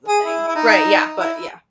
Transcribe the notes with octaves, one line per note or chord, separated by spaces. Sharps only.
G#4
E4
E4
D#4
E4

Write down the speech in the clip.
the thing. right, yeah, But yeah.